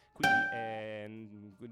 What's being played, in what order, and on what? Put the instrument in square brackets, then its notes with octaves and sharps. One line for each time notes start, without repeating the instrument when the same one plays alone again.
[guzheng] G5